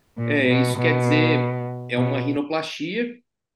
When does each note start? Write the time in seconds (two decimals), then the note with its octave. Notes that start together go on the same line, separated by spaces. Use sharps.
0.17 A#2
0.48 B2
0.77 B2
1.96 B2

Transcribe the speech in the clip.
é, isso quer dizer é uma rinoplastia.